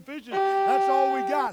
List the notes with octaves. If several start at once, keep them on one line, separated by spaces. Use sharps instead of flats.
G4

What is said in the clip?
fishes. That's all we got.